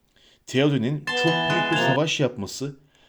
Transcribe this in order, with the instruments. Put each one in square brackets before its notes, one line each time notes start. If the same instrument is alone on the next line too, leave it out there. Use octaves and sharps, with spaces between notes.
[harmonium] B3 [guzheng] A5 C6 [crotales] A6 E7 G7
[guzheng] E3
[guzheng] G#3 [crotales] F#6
[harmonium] C3 F3 A#3 [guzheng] A5 [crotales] G#6 F7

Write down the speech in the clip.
Theoden'in çok büyük bir savaş yapması